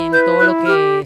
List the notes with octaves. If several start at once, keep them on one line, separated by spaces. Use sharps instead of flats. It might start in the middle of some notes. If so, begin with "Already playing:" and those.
Already playing: E4
B4 G6
E4 F#6
G4 F6